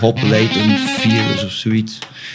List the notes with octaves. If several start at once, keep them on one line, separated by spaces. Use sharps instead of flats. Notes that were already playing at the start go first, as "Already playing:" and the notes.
C3
C#3
F3
G#3
C4
D#4
C#4
C4
C#4
C4
C#4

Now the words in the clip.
hopleidend virus of zoiets.